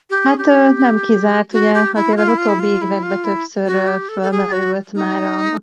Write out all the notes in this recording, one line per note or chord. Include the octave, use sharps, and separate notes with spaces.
G4
G#4
G4
F#4
G4
E4
F#4
F4
E4
F4
E4
F4
E4
F4
E4
F#4
G4
A4
A4
G#4
F#4
D#4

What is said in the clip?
Hát nem kizárt, ugye azért az utóbbi években többször fölmerült már a, a